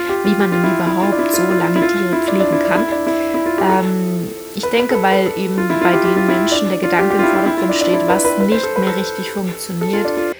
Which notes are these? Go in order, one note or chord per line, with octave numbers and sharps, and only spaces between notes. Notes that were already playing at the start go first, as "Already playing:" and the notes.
Already playing: F4
G4
F4
G4
F4
E4
E4
F4
D4
E4
F4
F4
E4
F4
E4
D4
D4
E4
D4
E4
D4
E4
E4
F4
G4
A4
B4
B4
A4
B4
B4
A4
F4
E4
F4
G4
G4
F4
E4
D4
F4
G4
G4
F4
E4
F4
E4
F4
D4
D4
E4
B4
B4
B4
C5
A4
B4
A4
A4
F4
D4
F4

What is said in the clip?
wie man denn überhaupt so lange Tiere pflegen kann. Ähm, ich denke, weil eben bei den Menschen der Gedanke im Vordergrund steht, was nicht mehr richtig funktioniert,